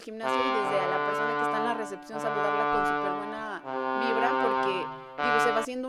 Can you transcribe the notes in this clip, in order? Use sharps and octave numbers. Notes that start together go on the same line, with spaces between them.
C3
D3
D3
C3
D3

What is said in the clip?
gimnasio y desde a la persona que está en la recepción saludarla con súper buena vibra porque, digo, se va haciendo